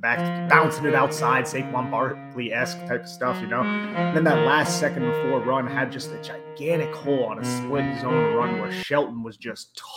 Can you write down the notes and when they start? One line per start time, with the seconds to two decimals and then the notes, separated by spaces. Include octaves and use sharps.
0.14 F3
0.48 D#3
0.84 D#3
1.18 D#3
1.52 C#3
2.56 F3
3.25 F#3
3.60 G#3
3.94 F3
4.29 D#3
4.63 F3
4.97 D#3
5.66 C#3
6.01 D#3
6.70 D#3
7.04 C#3
7.39 B2
7.73 C#3
8.07 D#3
8.42 F#3